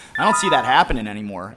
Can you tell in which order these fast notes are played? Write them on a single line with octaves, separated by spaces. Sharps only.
A6 F6 A#5 B5 D#6